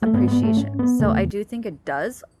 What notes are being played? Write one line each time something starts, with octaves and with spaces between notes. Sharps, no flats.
A3
G#2 B3
B3
A3
C#4
B3
E2 C#3 A3